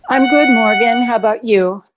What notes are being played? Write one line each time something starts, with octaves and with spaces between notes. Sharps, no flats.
F#5